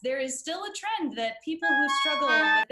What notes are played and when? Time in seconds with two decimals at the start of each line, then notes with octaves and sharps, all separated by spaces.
1.63 G#5
1.88 C#6
2.27 D#4
2.43 A5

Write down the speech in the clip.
there is still a trend that people who struggle with